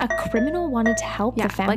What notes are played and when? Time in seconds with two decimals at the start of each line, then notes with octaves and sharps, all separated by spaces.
0.10 E5
0.36 D#5
0.86 E5